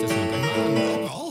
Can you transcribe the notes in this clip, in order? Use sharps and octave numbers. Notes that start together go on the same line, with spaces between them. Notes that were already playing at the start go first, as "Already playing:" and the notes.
Already playing: A2
F#3 G4
F#3
A#4
A2
G3 B4